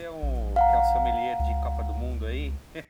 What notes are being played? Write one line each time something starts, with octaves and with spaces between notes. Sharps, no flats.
A#1
F5 F#5 A#5
C#2